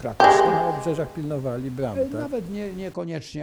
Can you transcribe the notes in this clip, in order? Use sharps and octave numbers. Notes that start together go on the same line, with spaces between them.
G#3 G4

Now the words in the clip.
krakowskim. na obrzeżach pilnowali bram, E, tak? Nawet nie, niekoniecznie